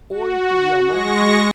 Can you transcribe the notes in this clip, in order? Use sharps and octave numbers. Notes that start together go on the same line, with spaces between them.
F#4
G#3 C#6 A#6